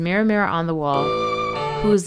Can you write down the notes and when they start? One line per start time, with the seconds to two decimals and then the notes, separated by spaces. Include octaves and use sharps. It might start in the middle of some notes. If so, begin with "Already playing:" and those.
0.94 A1 D6
1.56 D3 A4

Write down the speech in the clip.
Mirror, mirror on the wall, who's